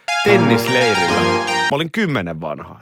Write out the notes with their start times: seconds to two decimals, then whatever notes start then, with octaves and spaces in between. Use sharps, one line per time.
0.08 F5 G#5
0.28 A#2 G3 A#3
0.67 G5 A#5
0.81 F5 G#5
0.94 G5 A#5
1.08 G2 F3 A#3 G#5 C6
1.47 G5 A#5